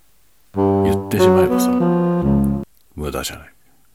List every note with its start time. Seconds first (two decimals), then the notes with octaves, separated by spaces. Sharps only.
0.57 G2
1.19 F#3
1.50 B3
1.80 F3
2.23 C#2